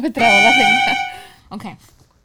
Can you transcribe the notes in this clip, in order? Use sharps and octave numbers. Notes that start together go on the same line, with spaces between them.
F#5 G5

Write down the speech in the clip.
me trabó la lengua. Ok.